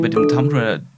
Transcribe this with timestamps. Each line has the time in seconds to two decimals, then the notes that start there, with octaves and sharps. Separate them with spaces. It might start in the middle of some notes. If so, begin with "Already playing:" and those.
Already playing: E3
0.16 D4 A4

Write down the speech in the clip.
bei dem Tomb Raider,